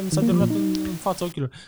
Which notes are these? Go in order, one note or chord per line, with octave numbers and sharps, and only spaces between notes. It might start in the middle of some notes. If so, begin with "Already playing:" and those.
D#3
A#3
F3
A#2
D#4